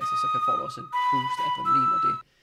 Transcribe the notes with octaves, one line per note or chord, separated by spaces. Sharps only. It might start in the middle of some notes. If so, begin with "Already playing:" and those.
D#6
B5
B5
E6